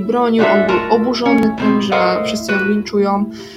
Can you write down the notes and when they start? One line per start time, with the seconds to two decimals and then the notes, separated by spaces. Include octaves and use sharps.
0.39 G3 G#3 D4 F#4 A4 E5
0.68 F4 F#4 A#4 A5
1.26 C#4
1.58 B2 A#3 C4
1.92 A4 A#4 C5 D#5 F5 F#5
2.48 F#4 B4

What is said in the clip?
bronił. On był oburzony tym, że wszyscy ją linczują,